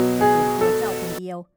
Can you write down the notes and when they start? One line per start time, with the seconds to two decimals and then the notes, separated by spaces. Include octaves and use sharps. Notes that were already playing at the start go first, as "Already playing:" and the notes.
Already playing: B2 F#3
0.21 G#4
0.61 A4